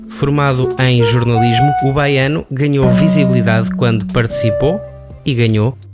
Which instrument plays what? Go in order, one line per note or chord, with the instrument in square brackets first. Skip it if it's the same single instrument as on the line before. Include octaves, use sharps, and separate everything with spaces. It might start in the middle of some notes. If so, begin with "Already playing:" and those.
Already playing: [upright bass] A3
[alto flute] F#4
A#4
F#5
[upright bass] F#3 [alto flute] D#5
[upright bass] C3 [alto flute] D5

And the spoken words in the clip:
Formado em jornalismo, o baiano ganhou visibilidade quando participou e ganhou